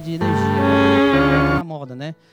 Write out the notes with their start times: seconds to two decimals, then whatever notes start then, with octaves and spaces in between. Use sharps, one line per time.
0.21 G2 A3
0.59 C#4 G#4
1.13 D2 F4 C#6